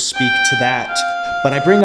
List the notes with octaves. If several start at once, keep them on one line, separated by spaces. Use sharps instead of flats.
G5
F5